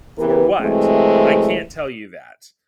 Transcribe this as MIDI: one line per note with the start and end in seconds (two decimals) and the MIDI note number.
0.17 0.46 52
0.17 0.46 59
0.17 0.46 67
0.17 0.46 70
0.17 0.46 71
0.61 1.62 48
0.61 1.62 52
0.61 1.62 54
0.61 1.62 56
0.61 1.62 57
0.61 1.62 60